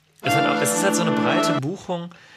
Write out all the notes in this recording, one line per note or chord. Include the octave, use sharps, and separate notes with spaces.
E3 A3 D4 F5
E5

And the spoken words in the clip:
Es, hat auch, es ist halt so eine breite Buchung,